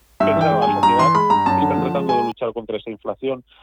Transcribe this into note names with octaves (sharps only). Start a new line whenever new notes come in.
G2 E5
E3
G5
G#3
G#5
G2
G2 A#5
E3 C6
G#3 B5
G2 A#5
F#2 A5
D3
F3
G#3
G#5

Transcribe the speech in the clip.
pensar a la sociedad que están tratando de luchar contra esa inflación.